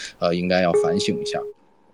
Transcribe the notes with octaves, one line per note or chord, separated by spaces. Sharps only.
G#4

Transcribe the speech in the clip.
呃应该要反省一下？